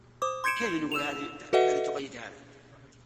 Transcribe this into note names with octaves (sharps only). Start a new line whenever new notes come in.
C5 D6 D#6
C6 G6 G#6 C#7 D7 E7
E6 E7 F7
F#4 A4 B4 D#5 E5 F#5